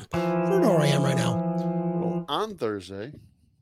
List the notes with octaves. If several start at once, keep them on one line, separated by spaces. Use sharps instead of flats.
E3 F3